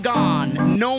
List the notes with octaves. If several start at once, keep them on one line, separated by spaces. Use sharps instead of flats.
D3 F#3 B3 D4 A5
D3 F#3 B3 D4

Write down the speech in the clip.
gone. No